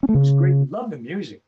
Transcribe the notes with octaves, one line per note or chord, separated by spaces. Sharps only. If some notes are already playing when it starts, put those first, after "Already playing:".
C#4
A3
C#3